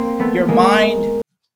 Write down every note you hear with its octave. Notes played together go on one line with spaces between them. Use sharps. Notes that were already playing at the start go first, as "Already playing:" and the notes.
Already playing: A#3 C4
A3 B3
G#3 A#3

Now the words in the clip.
Your mind